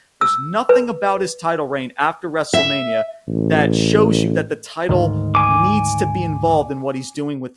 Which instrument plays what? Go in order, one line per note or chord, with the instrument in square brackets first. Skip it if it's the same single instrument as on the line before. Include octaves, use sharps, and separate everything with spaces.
[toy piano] E6
B4
[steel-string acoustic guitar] E5
[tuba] A1
[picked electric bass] D2 G#2 D#3
[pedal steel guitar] G#5 D6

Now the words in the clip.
There's nothing about his title reign after WrestleMania that shows you that the title needs to be involved in what he's doing with